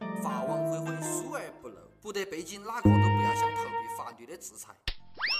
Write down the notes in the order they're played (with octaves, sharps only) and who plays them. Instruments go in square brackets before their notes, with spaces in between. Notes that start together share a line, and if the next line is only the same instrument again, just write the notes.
[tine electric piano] F3 G3 A3 [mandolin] D5 D#5 A#5
[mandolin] F4 G4 E5
[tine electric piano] D#3 E4
[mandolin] C4 G4 E6
[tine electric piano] D#4 F4 [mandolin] A4 B4 C5
[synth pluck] G#2 [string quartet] A#4